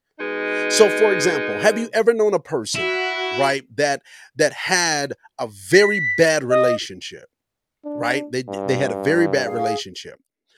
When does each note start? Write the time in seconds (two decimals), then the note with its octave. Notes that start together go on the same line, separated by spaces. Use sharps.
0.18 B2 G#3 D#4
2.76 E4 F#4
5.72 B6
6.50 D#5
7.84 D4
8.48 G2
9.44 G#4 F5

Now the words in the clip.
So for example, have you ever known a person, right, that that had a very bad relationship, right? They they had a very bad relationship.